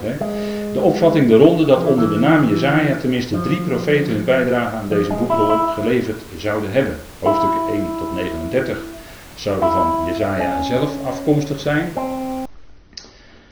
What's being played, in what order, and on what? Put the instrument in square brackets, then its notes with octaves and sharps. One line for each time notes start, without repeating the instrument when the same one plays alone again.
[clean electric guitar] G#3
F3
E3
E3
F3
F3
G#3
E4
E4
E4
E4
C#4
C4